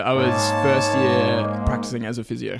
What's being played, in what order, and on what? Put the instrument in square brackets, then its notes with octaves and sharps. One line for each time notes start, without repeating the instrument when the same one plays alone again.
[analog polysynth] G#2 G#3 A#3 [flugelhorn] C#5 [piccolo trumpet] A5